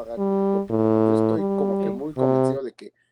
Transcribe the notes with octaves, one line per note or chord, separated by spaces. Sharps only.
G3
A2
G3
C3